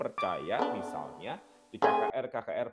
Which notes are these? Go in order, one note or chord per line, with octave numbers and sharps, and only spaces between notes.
D6
B3 D4
A3 C4 G#4 G#5